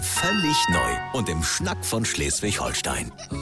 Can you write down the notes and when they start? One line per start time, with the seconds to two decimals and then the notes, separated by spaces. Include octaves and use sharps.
0.16 A#5 E6 G6
0.72 F#5 C#6